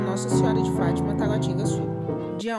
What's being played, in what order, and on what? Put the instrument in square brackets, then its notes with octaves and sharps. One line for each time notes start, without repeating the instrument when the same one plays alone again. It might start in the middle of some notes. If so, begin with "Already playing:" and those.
Already playing: [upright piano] B2 G#3 B3
E2 C#3 F#3 A3
E2 C#3 F3 A3
F2 C3 D#3 F#3
A2 E3 G3
F3 A#3 D#4